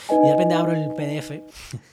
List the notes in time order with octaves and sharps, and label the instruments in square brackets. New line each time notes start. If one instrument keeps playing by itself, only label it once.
[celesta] D#4 B4 D#5 G#5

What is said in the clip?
Y de repente abro el PDF